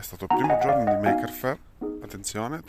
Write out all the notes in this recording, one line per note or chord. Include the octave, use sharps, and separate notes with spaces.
B3 D#4 F#4 F#5 A#5
G#5
D#5 F#5
F#5
D5 F5
D#5 F#5
B3 D#4 F#4 F5 G#5
B3 D#4 G#4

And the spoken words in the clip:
stato il primo giorno di Maker Fair, attenzione,